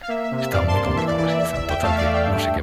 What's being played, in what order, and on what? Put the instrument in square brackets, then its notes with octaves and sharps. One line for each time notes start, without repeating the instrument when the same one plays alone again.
[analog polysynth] F5
A#3 E5
E5
C3
E5
G2 D5 F5
A5 C6
A#3
E3 E5
D5
E3 D5
E5
E2 E5
E5
E2
E5 G5
A3 F5 A5
E5
D5 F5
A3
E5 G5
G2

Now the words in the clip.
estaba muy complicada la situación. Total que no sé qué